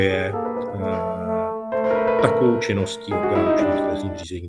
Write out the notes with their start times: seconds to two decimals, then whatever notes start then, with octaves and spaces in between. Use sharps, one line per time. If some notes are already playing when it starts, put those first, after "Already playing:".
Already playing: G4
0.10 G#4
0.33 A#3 A4
0.45 B4
0.57 B4
0.68 B4
0.80 A3
1.26 A3
1.72 A3 C5
1.84 C5
1.91 A#4
1.95 B4
2.07 B4
2.19 A#4
3.11 G#3 G#4
3.23 F#4
3.35 E4
3.46 D#4
3.58 G3 D4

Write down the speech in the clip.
je eh, takovou činností orgánů činných v trestním řízení